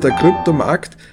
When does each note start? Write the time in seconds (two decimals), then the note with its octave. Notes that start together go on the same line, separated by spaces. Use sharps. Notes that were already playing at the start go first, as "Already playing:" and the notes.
Already playing: F2
0.10 F3 G5
0.17 A5
0.24 G5
0.34 E2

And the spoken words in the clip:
der Kryptomarkt